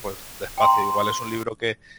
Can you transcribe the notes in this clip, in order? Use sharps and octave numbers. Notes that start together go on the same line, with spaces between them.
G5 A#5 C6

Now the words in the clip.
pues despacio. Igual es un libro que